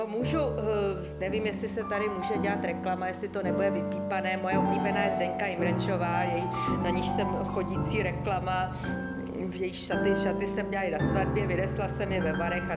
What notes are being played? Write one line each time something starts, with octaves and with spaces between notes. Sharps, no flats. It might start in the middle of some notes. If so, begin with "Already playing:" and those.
D2 D3 A3 D4
E6
G2 F#3 C4
D6
C6
F#5
G5
F#2 E3 B3 F#5
G2 D3 A3 D4
F#2 D3 F#3 B3 A5
G5
F#5
E5
F#5
B1 A2 F#3
G5
G5
A5
D6
G1 G2 F#3 B3 E6
A5
F#5
G5
B5
C6
E1 D2 D3 E6
F#2 F#3 C4 G6
A1 A2 G3 D4 G6
D2 C3 E3 A3 C4 A6
G1 F#2 F#3
G6
G6
E6